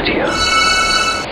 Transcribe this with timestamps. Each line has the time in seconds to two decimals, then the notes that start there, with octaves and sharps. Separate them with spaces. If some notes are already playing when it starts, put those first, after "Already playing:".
0.23 E6 F#6 C#7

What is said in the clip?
diyor.